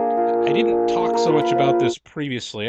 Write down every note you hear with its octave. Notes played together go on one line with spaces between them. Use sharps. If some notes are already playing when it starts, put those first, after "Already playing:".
Already playing: A#3 D4 G#4
F4
A#3
D4
A#3
A#4
F4 B4
B4
F3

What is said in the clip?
I didn't talk so much about this previously.